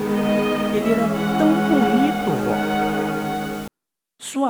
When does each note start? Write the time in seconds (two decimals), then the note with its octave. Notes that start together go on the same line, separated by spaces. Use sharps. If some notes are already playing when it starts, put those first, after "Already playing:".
Already playing: D#3 G#3 B3
0.14 D#5
0.81 E3 G#3 C#4 E5
1.15 F#5
1.48 F#5
2.17 D#3 G#3 C#4
2.51 F#5
3.18 F#5